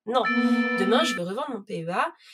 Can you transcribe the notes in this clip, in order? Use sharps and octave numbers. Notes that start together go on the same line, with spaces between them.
A#3 B3 E6 A6 D7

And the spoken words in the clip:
Non, demain je veux revendre mon PEA,